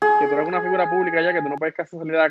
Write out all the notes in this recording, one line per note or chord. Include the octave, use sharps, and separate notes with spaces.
G#4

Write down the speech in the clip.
que tú eres una figura pública ya, que tú no puedes casi salir a la